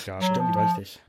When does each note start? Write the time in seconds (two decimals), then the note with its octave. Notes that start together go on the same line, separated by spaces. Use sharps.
0.21 F#3
0.39 F3
0.56 F3